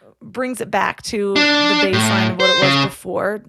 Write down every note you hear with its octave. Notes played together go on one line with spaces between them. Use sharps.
D4
A2
C5
C#3